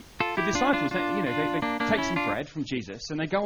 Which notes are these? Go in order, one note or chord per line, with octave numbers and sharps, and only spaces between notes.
F4 A4
E4 G4
D4 F4
D4 F4
D4 F4
D4 F4
A#3 D4
A#3 D4
C#4 E4
D4 F4